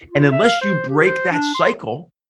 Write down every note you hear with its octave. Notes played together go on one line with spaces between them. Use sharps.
F4
E5
F5
C5
G4
C5
D4
C6